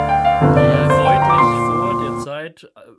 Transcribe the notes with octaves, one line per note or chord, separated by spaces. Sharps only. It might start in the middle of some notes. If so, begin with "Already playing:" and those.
Already playing: D2 D3 D5 F5
G5
F5
G1 F2 D3
D5
D5
C5
G5
A#5
D6
A#2 C6